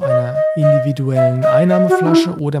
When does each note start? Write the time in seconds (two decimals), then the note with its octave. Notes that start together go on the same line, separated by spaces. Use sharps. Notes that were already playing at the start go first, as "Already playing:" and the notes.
0.01 C#5
0.08 D#5
0.35 D#5
0.62 D#5
1.16 E5
1.43 D#5
1.69 D#5
1.89 F#4
2.05 D#4
2.10 E4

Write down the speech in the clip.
einer individuellen Einnahmeflasche oder